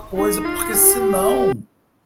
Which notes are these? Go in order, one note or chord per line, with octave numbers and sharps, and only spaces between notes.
D#4
F4
G4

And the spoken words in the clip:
coisa, porque senão